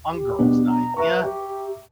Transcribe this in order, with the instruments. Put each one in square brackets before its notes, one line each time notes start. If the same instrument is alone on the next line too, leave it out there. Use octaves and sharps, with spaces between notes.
[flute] G4
[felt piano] B2 B3 D4
[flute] A#5
[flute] B4 [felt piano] E5 A#5 C#6
[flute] G4